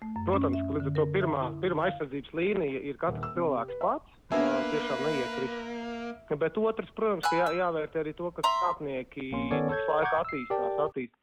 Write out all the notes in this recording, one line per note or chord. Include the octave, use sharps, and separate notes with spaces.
A3
F#2
C#4
E5
D3
A#4
E5
E4
F5
D#1
E6
C3
G4
B4
E5
A#3 B3 D4 B4 E5 G#5
G#5 B5 E6 F#6
E6
E5 A#5 C6
A#1 A#3 C#4 C6
D#3 B3 C#4 A4 C#5 D5
A4 C#5 G6 G#6
F#5 A#5 C#6 D6 G6 G#6
E6 C7
G4 A#4 D5 G5 A5